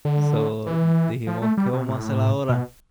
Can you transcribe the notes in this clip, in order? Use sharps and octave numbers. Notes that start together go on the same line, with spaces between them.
D3
E3
F3
A3
G3
B2
A2
B2